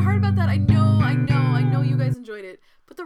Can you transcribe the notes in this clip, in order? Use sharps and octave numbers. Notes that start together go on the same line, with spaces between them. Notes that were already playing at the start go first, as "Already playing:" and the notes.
Already playing: G2 B2
G#2 C3
B2 D3
B2 D3